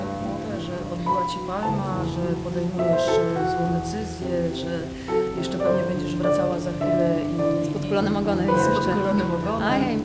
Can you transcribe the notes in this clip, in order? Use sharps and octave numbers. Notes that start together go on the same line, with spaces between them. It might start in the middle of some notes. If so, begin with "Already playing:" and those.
Already playing: G2 A3
A1
A1
G2
B2 B5
F#3
F#1 A5
E2
F#3
F#3
B2 E5
C5
B2 A4
E2 F#4
E2
E2
C3
C3
C3
F#3 A4
C3
D5
G1 C5
D3
G1 D5
G1
D3 E5
G2
D3 D5
D3
E2
E2
B4
F#1 C5
F#3
E2
E2
D3